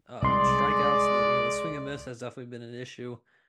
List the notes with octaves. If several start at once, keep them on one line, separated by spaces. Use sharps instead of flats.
C2 G#3 D5 C6